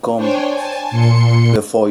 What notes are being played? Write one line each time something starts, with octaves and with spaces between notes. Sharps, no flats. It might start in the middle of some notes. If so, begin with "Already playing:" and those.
D4 C5 C#5 G5 G#5
G#5 A5
A#2 C6 C#7